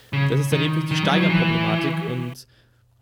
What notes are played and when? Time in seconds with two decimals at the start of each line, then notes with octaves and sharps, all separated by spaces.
0.13 C#3
0.52 D#3
0.91 D#3
1.04 G3
1.13 F#3
1.21 F3
1.30 E3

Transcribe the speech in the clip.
das ist dann eben nicht die Steigern-Problematik und